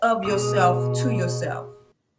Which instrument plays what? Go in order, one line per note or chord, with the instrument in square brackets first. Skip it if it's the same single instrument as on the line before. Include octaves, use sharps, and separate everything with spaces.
[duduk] B2 [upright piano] G#3 D#6 F7